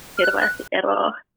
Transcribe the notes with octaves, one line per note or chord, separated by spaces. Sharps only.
F6
F#6
F#6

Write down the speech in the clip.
hirveästi eroa.